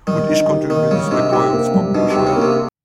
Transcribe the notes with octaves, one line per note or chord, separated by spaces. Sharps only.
D#3 G3
D#4
G4
D#3 A#3
C#3 G3
C3 D#4
C3 G4
A#3
G3
B2 D#4
C3
G4
C#3
A#3
C3